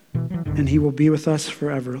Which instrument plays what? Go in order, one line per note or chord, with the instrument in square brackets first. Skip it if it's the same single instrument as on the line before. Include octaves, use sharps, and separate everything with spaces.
[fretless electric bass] B2 E3
E3 F#3
B1 G2 D3 D#3
E2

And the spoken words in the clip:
and he will be with us forever.